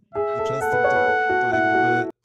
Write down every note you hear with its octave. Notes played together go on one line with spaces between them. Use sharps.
G#4 E5
A4
A4 F#5
B4
C#5
B4
A4
F#4
E4 F#5
F#4